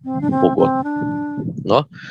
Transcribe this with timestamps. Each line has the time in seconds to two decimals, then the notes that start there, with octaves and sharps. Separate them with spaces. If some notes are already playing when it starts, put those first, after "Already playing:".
0.04 C4
0.21 D4
0.30 C4
0.57 C4
0.84 D4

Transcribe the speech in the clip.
hugot. No?